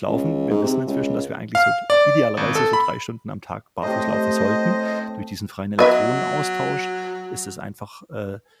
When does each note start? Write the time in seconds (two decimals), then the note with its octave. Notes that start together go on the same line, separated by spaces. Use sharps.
0.08 C#2
0.51 G#2
0.64 C3
0.87 C#2
1.55 F5
1.90 D5
2.37 G#1
2.55 A4
2.73 B5
3.83 A2 C3 C5 D#5
5.79 F#3 B3 D#5 E5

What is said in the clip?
laufen. Wir wissen inzwischen, dass wir eigentlich so idealerweise so drei Stunden am Tag barfuß laufen sollten. Durch diesen freien Elektronenaustausch ist es einfach äh,